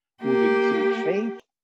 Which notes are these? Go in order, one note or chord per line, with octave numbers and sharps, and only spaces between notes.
A#3 G4